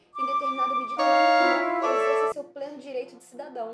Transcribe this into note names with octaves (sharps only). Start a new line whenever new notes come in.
D6
D#4 C#5 F5
E4 F4
A4 C#5 D5 E5